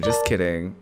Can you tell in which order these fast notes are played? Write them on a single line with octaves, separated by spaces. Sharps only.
D5 A#4 A5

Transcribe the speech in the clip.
Just kidding.